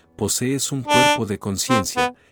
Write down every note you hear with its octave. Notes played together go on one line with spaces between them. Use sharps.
D4
C4
B3